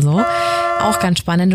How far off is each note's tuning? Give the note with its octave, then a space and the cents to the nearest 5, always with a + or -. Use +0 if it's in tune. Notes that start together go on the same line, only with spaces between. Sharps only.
F4 +0 D5 -10 F5 -40